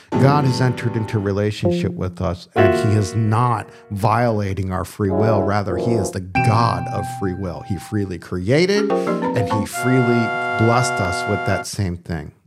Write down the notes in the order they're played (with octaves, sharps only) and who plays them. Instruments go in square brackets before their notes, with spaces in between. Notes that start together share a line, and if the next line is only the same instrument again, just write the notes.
[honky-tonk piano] G2 E3 F#3 G#3 B3 C4
[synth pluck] F3
[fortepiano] A#3 F4 F#4 E5
[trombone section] C#3 F#3 G#3 E4
F#2 A#2 E3 F3
[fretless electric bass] B2 E3 C4 [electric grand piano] G5 D7 E7
[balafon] C#4 G4 G#4
F#3 F4 A#4 C5 G5 C#6
F3 A#3 D#4 G4 D5 C6
C4 B4 A#5 B5
B4 F5
A3 C4 C5 A5 B5 C#6
[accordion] B2 F5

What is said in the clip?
God has entered into relationship with us, and He is not violating our free will. Rather, He is the God of free will. He freely created, and He freely blessed us with that same thing.